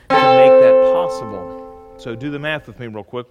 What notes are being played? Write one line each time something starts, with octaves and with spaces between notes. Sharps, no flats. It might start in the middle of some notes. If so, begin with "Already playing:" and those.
C4 A4